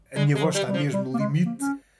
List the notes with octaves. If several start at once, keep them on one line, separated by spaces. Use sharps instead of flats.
G3 G#3
G#3
F3
G3
G3
F3
G3
A#3
G#3
A#3
C#4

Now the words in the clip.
A minha voz está mesmo no limite